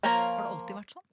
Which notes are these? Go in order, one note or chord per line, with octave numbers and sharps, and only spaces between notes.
F3 A#3 F4 C#5 A#5